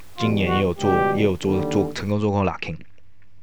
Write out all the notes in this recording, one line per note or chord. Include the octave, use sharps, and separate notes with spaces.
E2 B2 G3 F4
F#4
C#2 B2 G3 G4
D#2 D3 G3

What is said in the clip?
今年也有做，也有做做成功做空 Luckin。